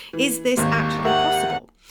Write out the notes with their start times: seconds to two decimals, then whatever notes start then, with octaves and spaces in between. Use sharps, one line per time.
0.13 E3
0.57 G#1 D#2 D#3 G3 A#3 C#6
1.05 G4 A#4 E5 F#5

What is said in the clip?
is this actually possible?